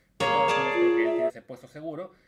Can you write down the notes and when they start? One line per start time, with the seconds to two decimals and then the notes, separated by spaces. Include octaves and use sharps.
0.20 A#3 G#4 C#5
0.48 G#4 D5 A5
0.75 F4
1.05 E5